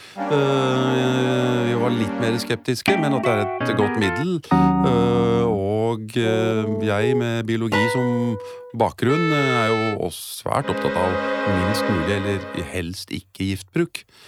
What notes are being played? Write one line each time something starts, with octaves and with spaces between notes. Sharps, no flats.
G3 A#3 C#4 D4
A3 C#4 D#4 G4 E5 G5
F#4 E5 F#5 G5
B2 C#4 D#4 G#4
B3 G4 G#4 A#4
F4 A4
D#2 F#3 C#4 F#5 A#5 D#6
F#3
A3
G#4
B4 A#5
A4
G#3 C#4 B4 C5 D#5